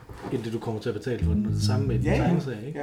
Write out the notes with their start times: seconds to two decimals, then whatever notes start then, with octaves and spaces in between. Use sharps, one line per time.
1.22 E2
1.34 G#3
1.48 G#1
1.62 G#2
1.86 B1
2.06 C2
2.26 F3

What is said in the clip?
end det du kommer til at betale for den. Og det samme med din tegneserie, ikke?